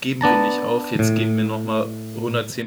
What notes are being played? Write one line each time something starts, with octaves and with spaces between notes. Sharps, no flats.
B3 D4 A5 A#5
A2